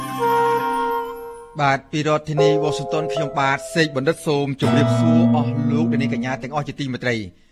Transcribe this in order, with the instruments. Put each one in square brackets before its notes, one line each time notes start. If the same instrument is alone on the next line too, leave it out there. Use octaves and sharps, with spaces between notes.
[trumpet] A#4
A#4
[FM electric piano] G#4 C5 F5
E5
[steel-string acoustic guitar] A#2 A#3 B3 F#4 E5 F#5